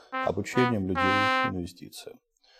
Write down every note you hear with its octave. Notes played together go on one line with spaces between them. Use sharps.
C4
B3
C4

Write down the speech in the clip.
обучением людей инвестициям.